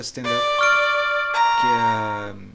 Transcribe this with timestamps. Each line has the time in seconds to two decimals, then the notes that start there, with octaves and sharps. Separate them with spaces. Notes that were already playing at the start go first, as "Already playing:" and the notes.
0.25 D5
0.59 C#6 F6 D7
1.34 A#5